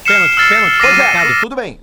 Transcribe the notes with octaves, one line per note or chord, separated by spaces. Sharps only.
F6 C7 C#7 E7
E6 F6 A6 C7
D6 A#6 C7 D#7
A#6